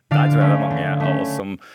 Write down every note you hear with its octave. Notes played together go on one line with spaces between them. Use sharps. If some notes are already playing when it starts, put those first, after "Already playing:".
D3 D5 F5
A3 C#4
D3
A3 C#4